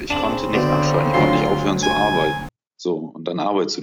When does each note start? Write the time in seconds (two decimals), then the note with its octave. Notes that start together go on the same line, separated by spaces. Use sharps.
0.10 C#3 C4 D4 E7 F#7
0.54 D3 B3 F#4 C5 D5
1.14 D2 F#3 F4 C7
1.83 G#5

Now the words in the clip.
Ich konnte nicht abschalten, ich konnte nicht aufhören zu arbeiten, so und an Arbeit zu